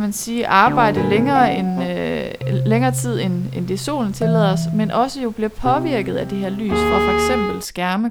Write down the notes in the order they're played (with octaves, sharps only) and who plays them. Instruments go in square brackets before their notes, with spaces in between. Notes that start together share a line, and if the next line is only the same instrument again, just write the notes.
[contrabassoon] D2 [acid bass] D3
[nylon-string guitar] A#2 B4 G#5
[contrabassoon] G#1
[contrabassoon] C#2 [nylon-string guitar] F#5
[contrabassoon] C3
[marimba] C3
E3
[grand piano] C3
[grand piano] D#2 [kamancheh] G#4